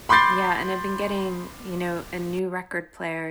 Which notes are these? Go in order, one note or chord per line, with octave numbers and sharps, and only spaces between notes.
B5 C6 D6 G6 A6 C7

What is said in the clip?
yeah, and I've been getting, you know, a new record player.